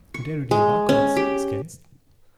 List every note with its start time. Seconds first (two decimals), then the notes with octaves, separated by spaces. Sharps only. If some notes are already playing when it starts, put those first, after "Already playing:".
0.14 C#6
0.51 G#3
0.89 C#4
1.17 G4